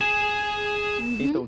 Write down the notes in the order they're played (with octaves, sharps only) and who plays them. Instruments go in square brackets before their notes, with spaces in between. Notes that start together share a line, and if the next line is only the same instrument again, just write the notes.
[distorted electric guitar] G#4 G#5 [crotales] E7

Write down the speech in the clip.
Uhum. Então,